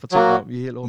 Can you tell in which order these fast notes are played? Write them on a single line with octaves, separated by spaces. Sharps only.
F#3 A#3 F#4